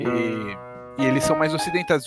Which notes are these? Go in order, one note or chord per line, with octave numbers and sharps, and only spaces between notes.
B2
D#4
D#4
G#5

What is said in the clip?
E, e eles são mais ocidentais.